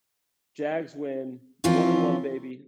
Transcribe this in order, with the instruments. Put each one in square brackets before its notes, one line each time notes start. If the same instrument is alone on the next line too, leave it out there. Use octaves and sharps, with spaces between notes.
[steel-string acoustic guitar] C3 E3 F3 C#4 F4 A#4